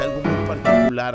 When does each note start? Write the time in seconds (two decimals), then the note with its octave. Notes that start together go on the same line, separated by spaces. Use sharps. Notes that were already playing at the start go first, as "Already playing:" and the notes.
Already playing: C#5 D#5
0.24 G2 E3 G#3
0.64 A#2 F#3 A#3 D5 E5